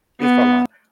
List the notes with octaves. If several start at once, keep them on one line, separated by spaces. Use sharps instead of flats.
B3